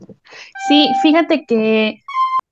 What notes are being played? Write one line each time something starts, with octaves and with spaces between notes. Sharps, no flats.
G5
C#6
C6